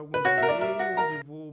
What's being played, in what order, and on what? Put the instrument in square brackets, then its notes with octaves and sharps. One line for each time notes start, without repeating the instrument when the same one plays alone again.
[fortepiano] B4
[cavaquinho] F#4 [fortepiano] C#5
[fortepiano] E5
[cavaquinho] A#4
[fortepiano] D5
[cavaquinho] A#4 [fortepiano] E5
[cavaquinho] F#4
[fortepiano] A#4 [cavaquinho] A#5